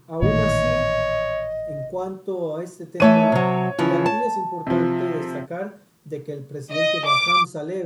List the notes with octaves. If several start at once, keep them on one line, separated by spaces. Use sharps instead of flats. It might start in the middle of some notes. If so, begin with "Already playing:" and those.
A1 A#2 D#3 C#5 D#5
E3 A3 C#5 E5 D#7
C3 F#3
C#3 E3 F3
A5
C3 F3
D#5
D6